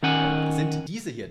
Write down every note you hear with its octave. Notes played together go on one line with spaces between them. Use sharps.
D#3 C#4 F#5 G#5